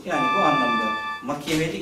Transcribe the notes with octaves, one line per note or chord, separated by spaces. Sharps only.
A5 D6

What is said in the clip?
Yani bu anlamda Machiavelli